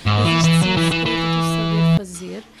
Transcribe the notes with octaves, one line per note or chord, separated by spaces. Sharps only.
G#2
E3
E3
F#3
E3
E3
E3